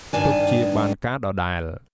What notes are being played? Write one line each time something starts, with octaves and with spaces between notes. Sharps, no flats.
G2 D#3 D4 G#5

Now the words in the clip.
ទុកជាបានការដដែល